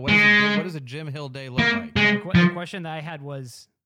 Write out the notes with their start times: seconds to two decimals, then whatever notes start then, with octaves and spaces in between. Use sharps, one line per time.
0.08 G#3
1.59 A#3
1.96 G#3
2.35 F3